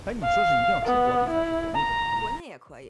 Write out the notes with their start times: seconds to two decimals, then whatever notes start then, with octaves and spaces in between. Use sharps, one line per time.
0.23 F5
0.85 B3
1.30 E4
1.75 A#5